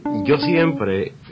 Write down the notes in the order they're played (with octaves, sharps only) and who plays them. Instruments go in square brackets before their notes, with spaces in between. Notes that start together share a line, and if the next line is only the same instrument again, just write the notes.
[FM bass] D4
C#4
D4
C#4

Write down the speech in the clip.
yo siempre,